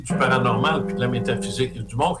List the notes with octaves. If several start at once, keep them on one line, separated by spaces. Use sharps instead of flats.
F3 G3 G4 G#4 B4 C5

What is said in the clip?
du paranormal, puis de la métaphysique. Il du monde